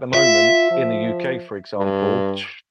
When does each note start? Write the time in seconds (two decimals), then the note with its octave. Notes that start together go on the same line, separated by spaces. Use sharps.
0.14 F4 E5
0.71 F3
1.77 G2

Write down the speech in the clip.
the moment in the UK, for example,